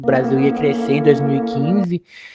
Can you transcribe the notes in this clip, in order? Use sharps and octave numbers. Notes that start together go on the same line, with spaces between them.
A#3 C#4 E4 A4
B3
A#3
B3
A#3
B3
A#3
A#3
G4 A#4 D5 G5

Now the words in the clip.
Brasil ia crescer em 2015.